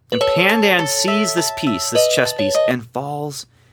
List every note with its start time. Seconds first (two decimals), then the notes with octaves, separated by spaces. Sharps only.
0.12 B4
0.21 A4 C#5
0.49 A5
0.79 A4
1.08 E5
1.37 A5
1.67 E5
1.95 B4 D#5
2.25 A5
2.39 C#5
2.55 D#5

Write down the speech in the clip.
And Pan Dan sees this piece, this chess piece, and falls